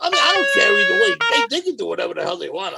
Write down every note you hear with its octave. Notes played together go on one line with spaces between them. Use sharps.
D5
C#5
A#4
A#4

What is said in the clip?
I mean, I don't care either way. They, they can do whatever the hell they want.